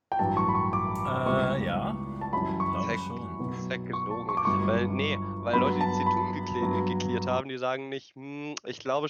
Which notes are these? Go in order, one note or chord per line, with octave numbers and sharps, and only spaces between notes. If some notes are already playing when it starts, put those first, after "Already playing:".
G5
A1 G2 F#3 A5
C#6
B5
C#6
D6
C#2 C#3 G3 B3 C#6
A5
F#2 E3 G3 C#4 B5
C#6
B1 B2 F#3 B3
C#6
A5
C#6
D6
G1 G2 F#3 C#6
G2 F#3 B3 B5
A5
B5
G2 F#3 B3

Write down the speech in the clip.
Äh, ja, glaube Zeig- schon. Ja gelogen. Weil, nee, weil Leute, die Zitun gekle geklärt haben, die sagen nicht, hm, ich glaube